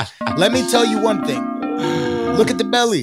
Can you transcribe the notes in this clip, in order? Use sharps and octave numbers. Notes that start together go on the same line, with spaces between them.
A#3
C4
F4
D4
D4
C4
A#3
C4
D4
F4
F4
C4